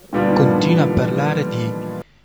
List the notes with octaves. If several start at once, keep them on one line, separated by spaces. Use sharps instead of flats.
A#2 D3 G3 B3 D4 F4
D#3
F3
E3
D3